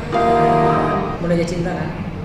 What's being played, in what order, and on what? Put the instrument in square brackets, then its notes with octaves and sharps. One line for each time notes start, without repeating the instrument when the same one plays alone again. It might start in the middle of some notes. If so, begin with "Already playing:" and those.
[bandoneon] D3 F#3 E4 [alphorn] A#3 [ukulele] F4 F5 [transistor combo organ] G4 D#5